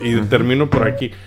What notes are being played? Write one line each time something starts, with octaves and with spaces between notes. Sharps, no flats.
B2 B3 C#5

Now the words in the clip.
Y termino por aquí.